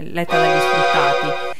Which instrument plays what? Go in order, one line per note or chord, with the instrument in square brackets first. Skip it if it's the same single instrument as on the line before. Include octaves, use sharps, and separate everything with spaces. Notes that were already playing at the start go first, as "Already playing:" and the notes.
[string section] F#4 B4 C#5 F5 G5 D#6